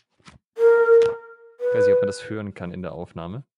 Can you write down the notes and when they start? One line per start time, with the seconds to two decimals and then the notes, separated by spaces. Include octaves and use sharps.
0.58 A#4
1.60 B4